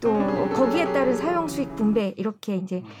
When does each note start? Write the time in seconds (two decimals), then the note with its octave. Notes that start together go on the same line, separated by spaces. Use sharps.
0.05 B2 C4
0.14 C#4
0.20 D4
0.25 F#3 G#4
0.36 G4
0.45 F#3
0.51 A4
0.63 F#3 G#4
0.74 G4
0.86 F#3 G#4
1.08 F#3
1.27 E3
1.49 C#3
1.69 E3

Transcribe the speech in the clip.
또 거기에 따른 사용 수익 분배 이렇게 이제